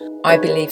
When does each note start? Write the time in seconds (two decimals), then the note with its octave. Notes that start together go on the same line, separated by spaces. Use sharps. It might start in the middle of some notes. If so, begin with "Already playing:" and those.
Already playing: D#4 G#4 B4
0.29 D#4 G#4 B4 C#5